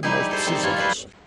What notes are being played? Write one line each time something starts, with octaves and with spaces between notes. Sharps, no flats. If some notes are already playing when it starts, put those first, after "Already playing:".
G3 D#4 E4 G4 G#4
A4 C5
D#3 G3 C4 A5
E4 F4 C#5
G3 E4 B4 C5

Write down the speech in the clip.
nós precisamos.